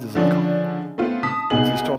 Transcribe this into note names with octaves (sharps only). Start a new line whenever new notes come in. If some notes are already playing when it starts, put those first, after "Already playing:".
D3 F3 C#4 D4
A3 B3 C4 F4
A5 D#6 B6
C2 B2 B3 D#4 G#4 F#7